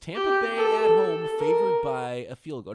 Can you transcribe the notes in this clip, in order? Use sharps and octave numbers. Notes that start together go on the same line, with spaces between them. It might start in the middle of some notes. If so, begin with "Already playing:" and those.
G4
A4
A4
A#4